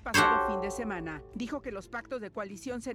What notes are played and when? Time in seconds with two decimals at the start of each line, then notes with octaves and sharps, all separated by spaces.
0.14 F#4 G4 A4 C5 C#5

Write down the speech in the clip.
pasado fin de semana. Dijo que los pactos de coalición se